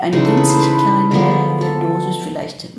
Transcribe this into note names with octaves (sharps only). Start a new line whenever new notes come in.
C#3 E3 G#3 D#4
A4
B4
C5
B4
D3 F3 G#3 B3 A#4
A4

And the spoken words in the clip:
eine winzig kleine äh, Dosis, vielleicht